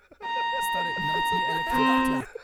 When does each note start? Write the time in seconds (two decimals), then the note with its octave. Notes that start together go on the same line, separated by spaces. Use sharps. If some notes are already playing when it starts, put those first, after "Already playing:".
0.24 A#5
1.72 C4 A#5